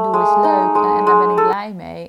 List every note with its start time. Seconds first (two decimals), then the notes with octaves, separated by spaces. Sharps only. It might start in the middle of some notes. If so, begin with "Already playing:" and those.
Already playing: A3
0.14 G#3
0.44 D#4
0.75 G#3
1.07 G#3
1.38 A4